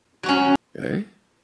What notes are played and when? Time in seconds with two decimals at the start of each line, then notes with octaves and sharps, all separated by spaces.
0.23 F#3
0.26 F#4
0.29 C#4